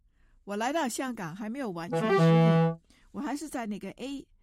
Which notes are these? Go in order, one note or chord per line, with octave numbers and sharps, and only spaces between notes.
E3
A3
G4
E3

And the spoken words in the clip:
我来到香港还没有完全适应，我还是在那个 A，